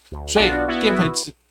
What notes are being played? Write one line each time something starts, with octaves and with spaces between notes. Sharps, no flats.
D2
B1 B3 D4 F4 F#4 D5
B3 E4 F#4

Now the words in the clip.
所以淀粉质、